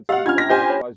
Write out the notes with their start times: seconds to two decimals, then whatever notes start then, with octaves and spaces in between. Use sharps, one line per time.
0.09 G4 D#5 F5 F#5 E6
0.26 C#4 D4 F4 F6 G#6
0.38 A#6
0.49 G4 C5 G#5
0.67 C#5 B5